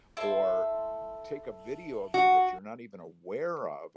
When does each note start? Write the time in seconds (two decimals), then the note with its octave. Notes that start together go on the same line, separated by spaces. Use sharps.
0.17 E4 A4 C5
2.14 F#4